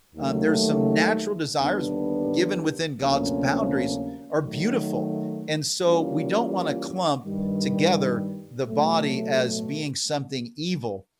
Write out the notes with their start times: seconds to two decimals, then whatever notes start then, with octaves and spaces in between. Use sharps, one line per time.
0.15 D#2 D#3 F#3 A3
1.57 D#2 D3 G3 B3 D4
2.99 D2 C3 F3 A#3 C#4
4.40 D#3 F#3 A3
5.82 E3 G3 A#3 C#4 F4
7.24 G2 D#3 G3
8.65 B2 F#3 A3